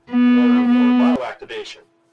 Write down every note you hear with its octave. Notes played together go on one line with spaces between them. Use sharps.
B3
B3